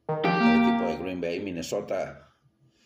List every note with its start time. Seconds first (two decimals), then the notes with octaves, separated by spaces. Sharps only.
0.09 D#3
0.25 F3 G4
0.40 A#3